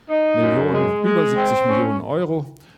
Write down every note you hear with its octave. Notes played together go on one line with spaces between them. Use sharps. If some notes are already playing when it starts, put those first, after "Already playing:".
D#4
F#2
G#3
G#3
C4
C#4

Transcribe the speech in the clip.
Millionen, über 70 Millionen Euro.